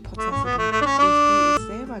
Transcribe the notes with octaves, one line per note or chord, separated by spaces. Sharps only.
A3
C#4
B3
A3
A3
D4
C#4
D4